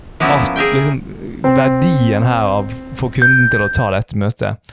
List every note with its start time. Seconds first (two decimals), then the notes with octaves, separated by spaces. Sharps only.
0.20 F3 A#3 B3 C#4 E4
0.56 G#4 A#4 E5 G5
1.44 C4
3.22 G6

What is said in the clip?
at liksom, verdien her av for kunden til å ta dette møtet.